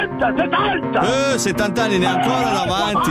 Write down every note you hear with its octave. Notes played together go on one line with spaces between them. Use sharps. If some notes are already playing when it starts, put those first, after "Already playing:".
Already playing: C#3 G3 F4
C3
C4
F3 C#4
C3
C3 A#3
C3
A#2
A#2
C3 A#3
C3
C3